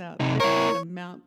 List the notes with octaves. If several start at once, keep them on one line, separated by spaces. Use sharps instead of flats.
C3 D#4
E4 A#4 C#5